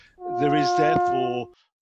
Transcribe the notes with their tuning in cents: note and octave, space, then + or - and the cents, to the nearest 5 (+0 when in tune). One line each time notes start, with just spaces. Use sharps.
F4 +30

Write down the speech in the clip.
there is therefore